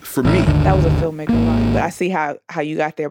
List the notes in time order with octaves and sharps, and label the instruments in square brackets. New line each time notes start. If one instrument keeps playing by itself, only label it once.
[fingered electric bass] A1
G#1 D#2 D3
G#1 A#3